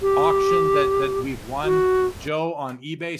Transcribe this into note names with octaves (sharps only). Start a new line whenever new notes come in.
G4
F#4